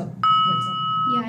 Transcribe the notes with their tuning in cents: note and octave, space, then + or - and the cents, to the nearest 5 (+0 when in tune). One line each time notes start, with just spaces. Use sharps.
E6 -45